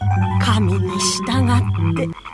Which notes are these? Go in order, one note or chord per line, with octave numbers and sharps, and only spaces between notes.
G2 F#5
G5
F#3 A5
G2 B5
G2
G2
F#3
F#3 C6
F#3
G3
G2
G2
G2
E3